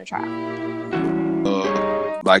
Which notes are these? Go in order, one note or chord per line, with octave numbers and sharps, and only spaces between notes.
A#2 E4 G4
E3 G3 C#4 E4 F#4
G3 D#4 G4 G#4 C#5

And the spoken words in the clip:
a trial? Uh, by